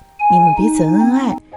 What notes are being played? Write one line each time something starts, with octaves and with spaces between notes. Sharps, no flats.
G#5
D#4
C4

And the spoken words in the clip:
你们彼此恩爱，